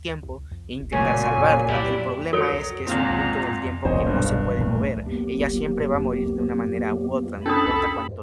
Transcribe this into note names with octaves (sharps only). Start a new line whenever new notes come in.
A#2 C#3 F#3 G#5
G3 D4 E4
F#3 A4 C#5 C#7 D7 G7
G#1 A#2 G#3 C4 F4 A#5
E1 B1 A#2 C5 C#5 D#5
G2
A#1 A2 A3
F#3 A#3 B3 G4
C#4 D4 A4 B5 D#6